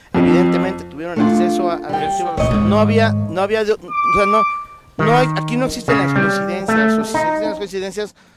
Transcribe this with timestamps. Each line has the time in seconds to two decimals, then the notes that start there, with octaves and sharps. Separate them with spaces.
0.15 F2
1.16 A3 D4 F4
1.89 G3 G5
2.37 A2 D#3 C#5 D#5
2.51 G#2 D#3
3.91 D6
4.99 D#3
5.88 C#3
6.16 G3
6.68 A3
7.14 D#4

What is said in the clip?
Evidentemente tuvieron acceso a, la no había, no había, o sea, no, no hay, aquí no existen las coincidencias. O si existen las coincidencias,